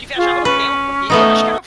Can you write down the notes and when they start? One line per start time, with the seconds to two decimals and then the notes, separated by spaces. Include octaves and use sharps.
0.17 F4 G#4 C#6
0.45 C#4 B4
1.10 A3 B3 D#4